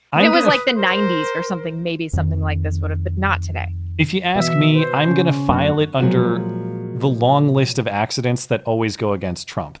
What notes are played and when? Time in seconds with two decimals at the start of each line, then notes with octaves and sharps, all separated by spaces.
0.16 B4 D#6
0.77 A#4 C5
2.13 F2 D#3
4.35 B2 E3 E5
4.74 B4 C5
5.07 C#3 C#4
5.49 F#2 A#3 D4 F#4
5.99 A#2 F3 F#3 G#3 F4 F#4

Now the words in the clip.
It was like the '90s or something, maybe something like this would have, but not today. If you ask me, I'm going to file it under the long list of accidents that always go against Trump.